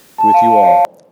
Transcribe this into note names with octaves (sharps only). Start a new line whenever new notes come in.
A5
F5
F5
C#5